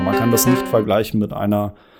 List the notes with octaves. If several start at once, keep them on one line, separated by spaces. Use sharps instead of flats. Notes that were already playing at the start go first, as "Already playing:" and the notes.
Already playing: C4
G3
G3
F#3
G3